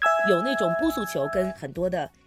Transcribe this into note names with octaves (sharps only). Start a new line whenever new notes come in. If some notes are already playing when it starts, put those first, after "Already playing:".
E5 G#5 E6 G#6